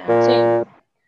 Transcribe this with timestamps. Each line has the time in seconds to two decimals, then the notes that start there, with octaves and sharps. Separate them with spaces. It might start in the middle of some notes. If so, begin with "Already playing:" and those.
0.09 A#2